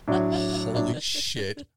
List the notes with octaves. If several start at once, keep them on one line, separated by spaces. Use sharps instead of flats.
A2 F#3 D4
A2 F#3 D4